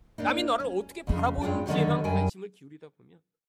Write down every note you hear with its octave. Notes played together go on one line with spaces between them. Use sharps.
A#3 D4 D#4
C#4
F2 C#3
G2 G#3 C#4 F4 G5
D3 D#3 F#3 G3
F#2 G3 A#4 G5 G#5